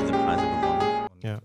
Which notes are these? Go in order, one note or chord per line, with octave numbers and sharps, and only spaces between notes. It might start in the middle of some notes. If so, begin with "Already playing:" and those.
Already playing: A#1 A#2 G#3 C#4
G4
G#4
G4
G#4